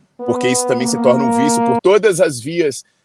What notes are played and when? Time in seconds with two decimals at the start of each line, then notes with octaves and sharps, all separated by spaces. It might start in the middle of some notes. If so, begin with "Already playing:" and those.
0.20 B3
0.79 A#3